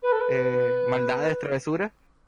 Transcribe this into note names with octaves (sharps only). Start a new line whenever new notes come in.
B4
A4
B4